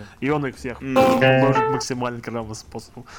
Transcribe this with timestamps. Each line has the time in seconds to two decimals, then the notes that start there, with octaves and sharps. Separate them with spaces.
0.96 C4
1.22 C3
1.55 A4